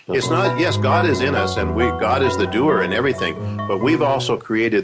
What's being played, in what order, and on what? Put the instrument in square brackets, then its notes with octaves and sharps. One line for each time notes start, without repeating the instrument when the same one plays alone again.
[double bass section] B2 [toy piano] F#4
[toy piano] B4 E5 G#5 B5
[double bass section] G#2 [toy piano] F#4
[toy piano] B4 E5 G#5 B5
[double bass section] F#2 [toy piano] F#4
[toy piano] B4 F#5 C#6
[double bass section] E2 [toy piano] F#4
[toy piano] B4 F#5 C#6
[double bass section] F#2 [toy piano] C#4
[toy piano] F#4 B4 E5 B5
C#4
F#4 B4 E5 B5
G#4
E5
C#6
[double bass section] G#2 [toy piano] G#4
[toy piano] E5 C#6
[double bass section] B2 [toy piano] F#4
[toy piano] C#5 G#5